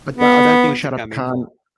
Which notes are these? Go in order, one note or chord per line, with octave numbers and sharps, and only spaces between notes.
B3